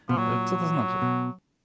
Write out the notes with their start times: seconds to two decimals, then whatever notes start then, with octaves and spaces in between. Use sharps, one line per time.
0.09 B2 F3
0.17 A#2 F#3
1.02 B2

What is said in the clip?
Co to znaczy?